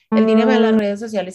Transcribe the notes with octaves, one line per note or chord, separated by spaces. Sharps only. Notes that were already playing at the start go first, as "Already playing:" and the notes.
A3